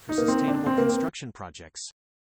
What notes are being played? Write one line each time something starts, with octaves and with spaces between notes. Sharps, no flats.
D#4
A#3
C4
D4
C4
A#3
C4